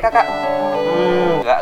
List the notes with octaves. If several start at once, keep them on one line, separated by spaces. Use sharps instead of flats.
D3 E5
G3 D4
D3 C#5
G3 D4
D3 B4
G3 D4
D3
G3 D4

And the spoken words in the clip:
kakak hmm nggak